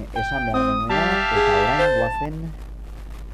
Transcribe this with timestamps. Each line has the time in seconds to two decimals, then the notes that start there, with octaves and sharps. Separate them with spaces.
0.16 G5
0.54 C4 D#6
0.89 G3 G4 E5 F5 A5
1.36 G#4
1.79 C5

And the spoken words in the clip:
esan behar genuena, eta orain guazen